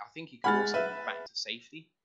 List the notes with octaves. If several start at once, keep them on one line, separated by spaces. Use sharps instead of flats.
G#3 F#5 G#5 B5 F6 A6
B4 E5